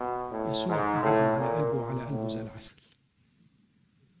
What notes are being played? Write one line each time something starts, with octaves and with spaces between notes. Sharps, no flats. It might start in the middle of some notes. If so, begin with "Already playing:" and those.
Already playing: B2
A2
G#2
A2
A#2
A#2
A2